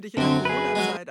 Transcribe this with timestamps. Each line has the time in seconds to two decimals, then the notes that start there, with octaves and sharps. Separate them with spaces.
0.17 F#2 D3 F#3 C4
0.45 G#4 B4
0.75 F#3 G#3